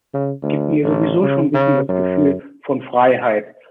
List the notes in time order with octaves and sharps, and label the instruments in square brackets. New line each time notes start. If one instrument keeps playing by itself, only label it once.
[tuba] C#3
D2
A1
C#3
C#3
F#2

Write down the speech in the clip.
gibt mir sowieso schon ein bisschen das Gefühl von Freiheit.